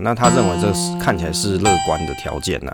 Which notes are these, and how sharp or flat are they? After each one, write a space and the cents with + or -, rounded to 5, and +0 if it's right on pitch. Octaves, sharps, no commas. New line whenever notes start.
F3 +0 B5 -35
G5 +0 B5 -45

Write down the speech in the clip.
那他认为这是看起来是乐观的条件呢。